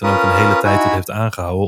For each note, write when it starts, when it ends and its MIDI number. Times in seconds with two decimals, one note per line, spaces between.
0.03 0.60 61
0.03 0.60 65
0.03 0.60 70
0.03 0.60 71
0.03 0.60 87
0.65 0.95 63
0.65 0.95 64
0.65 0.95 66
0.65 0.95 76
0.65 0.95 80